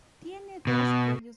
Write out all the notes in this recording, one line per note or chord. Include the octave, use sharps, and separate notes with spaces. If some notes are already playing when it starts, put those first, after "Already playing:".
B2